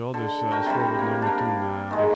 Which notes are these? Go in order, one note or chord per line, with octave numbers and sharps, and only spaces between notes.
D3
F#4 A#4 G5
C3 G3
A#3
A#3 D4
D#3 G#3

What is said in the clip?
wel, dus eh, als voorbeeld nam je toen dat